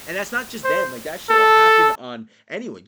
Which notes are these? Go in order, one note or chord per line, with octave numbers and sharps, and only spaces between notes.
C5
A4